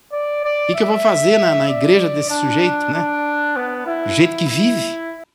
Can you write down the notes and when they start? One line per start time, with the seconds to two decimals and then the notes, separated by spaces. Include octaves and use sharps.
0.12 D5
0.45 D5
0.76 E5
1.69 D5
2.31 D4
2.93 D4
3.56 B3
3.87 E4
4.49 E4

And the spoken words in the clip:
O que, que eu vou fazer na, na igreja desse sujeito, né? O jeito que vive,